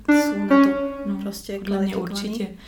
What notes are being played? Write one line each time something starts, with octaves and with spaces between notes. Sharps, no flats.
D4
C#4